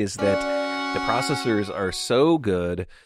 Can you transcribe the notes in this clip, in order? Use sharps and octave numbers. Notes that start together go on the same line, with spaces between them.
C#4 F#4 D5 F#5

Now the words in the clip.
Is that the processors are so good